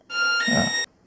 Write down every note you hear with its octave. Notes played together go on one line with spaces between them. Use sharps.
F6
A#6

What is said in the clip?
啊，